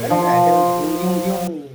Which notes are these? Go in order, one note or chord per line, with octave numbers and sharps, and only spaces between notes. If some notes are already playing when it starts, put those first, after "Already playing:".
F3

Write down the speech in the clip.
ganun na, ganun na. Yung, yung, yung,